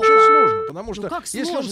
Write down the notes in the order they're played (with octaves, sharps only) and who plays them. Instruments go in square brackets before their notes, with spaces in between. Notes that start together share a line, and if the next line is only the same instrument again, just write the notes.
[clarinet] A4